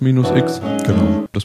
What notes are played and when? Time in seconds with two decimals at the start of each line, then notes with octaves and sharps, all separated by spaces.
0.23 F#2 B2 E3 D4 E4 F#4
0.61 F#3 G#3 C#4 D#4 G#4 D#5
0.90 D#3 G#3 A3 C#4 D4